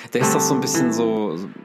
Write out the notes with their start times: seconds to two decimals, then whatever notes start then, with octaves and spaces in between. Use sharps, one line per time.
0.21 D3 G3 A3 C4
0.74 E3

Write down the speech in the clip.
Der ist doch so ein bisschen so,